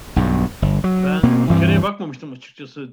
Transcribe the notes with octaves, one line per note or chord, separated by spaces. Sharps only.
B1 G2
G1
F#3
B2 A#3 C4
D2 G2 E3 C4